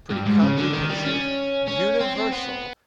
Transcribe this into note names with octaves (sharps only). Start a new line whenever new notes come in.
G2
G#2
C#3
D3
D#3
G3
C#4
C#4
C4
C4
B3